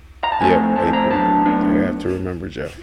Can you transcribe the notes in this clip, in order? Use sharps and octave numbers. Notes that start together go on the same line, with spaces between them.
A#5
A5
A2 F3 A3 C4 G#5
A2 F3 A3 C4 A5
A#5
A2 F#3 B3 D4 A5
A2 F#3 B3 D4